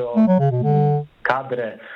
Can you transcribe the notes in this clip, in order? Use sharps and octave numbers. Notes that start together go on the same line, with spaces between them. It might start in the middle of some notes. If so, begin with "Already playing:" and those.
A3
F#3
C#3
B2
D3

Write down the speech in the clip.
o mm, kadrę,